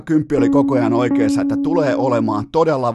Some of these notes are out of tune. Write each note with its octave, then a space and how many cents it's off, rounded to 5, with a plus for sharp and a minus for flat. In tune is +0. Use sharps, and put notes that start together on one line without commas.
C#4 +10
C#4 +20